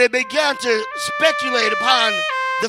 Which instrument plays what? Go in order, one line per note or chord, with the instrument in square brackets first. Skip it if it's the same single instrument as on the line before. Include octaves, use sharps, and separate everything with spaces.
[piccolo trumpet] C5
D5
D5
D#5
C5